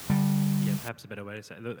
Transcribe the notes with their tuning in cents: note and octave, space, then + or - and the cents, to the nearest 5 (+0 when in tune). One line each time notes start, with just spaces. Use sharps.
D3 +0 G3 +0